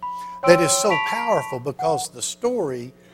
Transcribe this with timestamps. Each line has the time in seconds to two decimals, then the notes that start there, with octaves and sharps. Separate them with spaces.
0.03 B5
0.43 C#5 G5 C6 E6 D7
0.89 A5 B5 C#6 B6 D7 F7
1.79 F#5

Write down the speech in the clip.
that is so powerful because the story